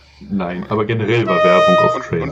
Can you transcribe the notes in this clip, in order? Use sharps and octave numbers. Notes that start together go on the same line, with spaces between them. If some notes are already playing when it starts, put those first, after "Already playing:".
D#5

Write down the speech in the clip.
Nein, aber generell war Werbung auf Und, Trailern.